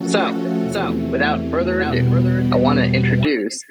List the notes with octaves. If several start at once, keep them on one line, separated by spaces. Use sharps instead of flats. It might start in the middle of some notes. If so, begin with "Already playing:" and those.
Already playing: F3 A3 C#4 F#4 A4
E2 C3 E3 A3
E2 B2 G3 B3